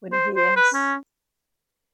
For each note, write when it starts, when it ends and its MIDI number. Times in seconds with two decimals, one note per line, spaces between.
0.12 0.28 72
0.36 0.53 72
0.56 0.69 71
0.74 0.95 61